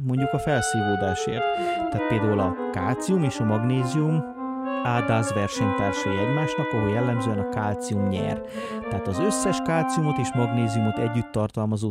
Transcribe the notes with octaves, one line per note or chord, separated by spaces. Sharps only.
A4 F5
F#5
G#4
G#4
A4
G#4 F5
F4
F5
E4
D4
D#4 B4
D4
A4
C4
B3 G#4
C4
G#4
D#4
D4
C#4 G4
D4
F4
C4 F4
A#3
B3
C4 C5
C#5
D4
C#4 D5
C#5
C4 B4
C#4
D4
C#4
D#4
D#4
D#4
D4
C#4
C4
B3
B3 C5
A3
A3 C#5
A#3
A3
A#3 D5
C4 D#5
F5
C4 G5
C4 G5
C#4 F5
D4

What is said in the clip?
mondjuk a felszívódásért. Tehát például a kálcium és a magnézium ádáz versenytársai egymásnak, ahol jellemzően a kálcium nyer. Tehát az összes kálciumot és magnéziumot együtt tartalmazó